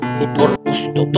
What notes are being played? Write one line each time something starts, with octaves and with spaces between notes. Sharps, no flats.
B2
G3 B3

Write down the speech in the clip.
y por pues,